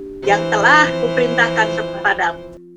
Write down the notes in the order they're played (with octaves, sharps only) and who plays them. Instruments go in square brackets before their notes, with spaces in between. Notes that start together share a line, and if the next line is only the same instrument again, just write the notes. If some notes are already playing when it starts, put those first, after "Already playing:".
[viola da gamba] E3 C5